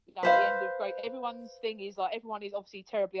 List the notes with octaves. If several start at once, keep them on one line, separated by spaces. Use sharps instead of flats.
B4 C5 F5